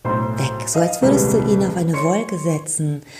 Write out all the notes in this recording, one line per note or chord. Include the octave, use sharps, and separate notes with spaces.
B1 A2 C5 C6
D#5 F5
D#1 C2 G3 G#3 B4
C#5 C6 C#7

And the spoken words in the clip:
weg, so als würdest du ihn auf eine Wolke setzen